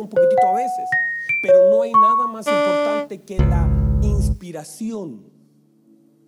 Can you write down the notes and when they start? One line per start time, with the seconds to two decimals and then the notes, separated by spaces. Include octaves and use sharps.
0.16 C5
0.38 F#5
0.92 A#6
1.29 D7
1.49 C#5
1.94 C#6
2.47 D4
3.39 G#1 C#2